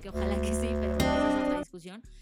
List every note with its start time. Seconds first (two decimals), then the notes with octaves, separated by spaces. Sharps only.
0.12 D2
1.00 C4 D4 D#5